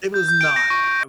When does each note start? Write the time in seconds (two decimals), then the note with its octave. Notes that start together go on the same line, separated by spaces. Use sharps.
0.14 G6
0.29 G6
0.41 D7
0.56 A#6
0.70 C#6
0.84 D7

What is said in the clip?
it was not it